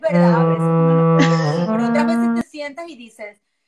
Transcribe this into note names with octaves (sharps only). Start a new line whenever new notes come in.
F3
E3
E3
D3
F3
A3
A#3